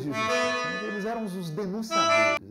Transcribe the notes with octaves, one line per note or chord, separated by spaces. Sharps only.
A3
B3
E4
D4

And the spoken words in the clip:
de justiça. Né? Eles eram os denunciadores,